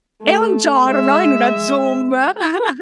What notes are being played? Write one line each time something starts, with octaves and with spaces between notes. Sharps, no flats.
A3
G#3 E5